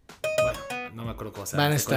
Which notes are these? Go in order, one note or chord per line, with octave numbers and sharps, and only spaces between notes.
D#5
D#5
C#5
B3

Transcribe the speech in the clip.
Bueno, no me acuerdo cómo se llama Van a este estar.